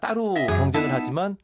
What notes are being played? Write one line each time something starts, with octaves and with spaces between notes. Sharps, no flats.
D#5 E5
F#2 E3 G#4
B3 D#4 E4 A5